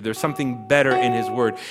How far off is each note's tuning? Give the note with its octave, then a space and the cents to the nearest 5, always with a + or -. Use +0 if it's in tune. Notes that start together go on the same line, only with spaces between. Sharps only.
F#4 +45
F#4 +10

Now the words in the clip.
There's something better in His Word.